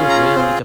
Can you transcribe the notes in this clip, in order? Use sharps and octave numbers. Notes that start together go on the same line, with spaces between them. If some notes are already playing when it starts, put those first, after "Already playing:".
Already playing: C#4 F4 G#4
A#5
C4 F4 G#4 C5